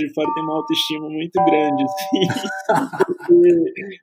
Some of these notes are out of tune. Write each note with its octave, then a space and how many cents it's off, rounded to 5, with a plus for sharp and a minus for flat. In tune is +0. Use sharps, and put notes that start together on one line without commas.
A#5 -45 D6 +0
D5 +0 G5 -40 B5 +0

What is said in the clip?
de Fora tem uma autoestima muito grande, assim, porque,